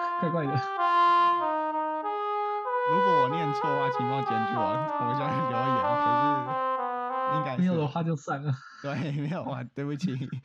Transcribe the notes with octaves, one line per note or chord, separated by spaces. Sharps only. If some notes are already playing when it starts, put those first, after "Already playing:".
Already playing: F4
G4
F4
D#4
D#4
G#4
B4
G#4
B4
G#4
G4
D#4
D4
C4
C4
D4
C4
B3
C4